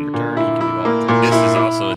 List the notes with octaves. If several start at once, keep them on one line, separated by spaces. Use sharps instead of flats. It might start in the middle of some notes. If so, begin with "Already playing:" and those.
Already playing: D3
A#2
E4
E4
A#3
A#2
E4
E4